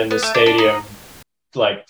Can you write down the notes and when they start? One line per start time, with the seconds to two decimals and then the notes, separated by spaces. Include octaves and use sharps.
0.11 B3
0.23 A3
0.34 D4
0.46 D4
0.58 D#4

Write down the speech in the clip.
in the stadium like